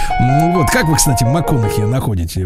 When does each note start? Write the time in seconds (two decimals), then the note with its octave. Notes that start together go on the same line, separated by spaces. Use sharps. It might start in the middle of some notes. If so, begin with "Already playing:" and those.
Already playing: G#5
0.10 F#5
0.29 F5
0.41 G#5
0.55 C6
0.68 A#5
0.81 A#5
0.92 G#5
1.06 F5
1.25 C#5
1.44 A#4
1.63 G#4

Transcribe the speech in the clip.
Вот, как вы, кстати, МакКонахи находите?